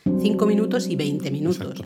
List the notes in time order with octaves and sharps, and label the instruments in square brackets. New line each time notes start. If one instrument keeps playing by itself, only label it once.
[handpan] F#3 G3 C4 D4 C5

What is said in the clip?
5 minutos y 20 minutos. Exacto.